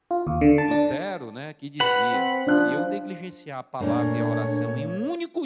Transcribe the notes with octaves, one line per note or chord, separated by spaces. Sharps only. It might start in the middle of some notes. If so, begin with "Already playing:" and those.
F4
D#2
D3
A5
D4
B4 F#5 B5
C4
F3 D4 F#6
A#2 A3 A#3 D4 C#5